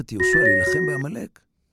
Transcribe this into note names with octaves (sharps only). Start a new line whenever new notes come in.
F#4 A#6
A6
C#5 A#6
F#4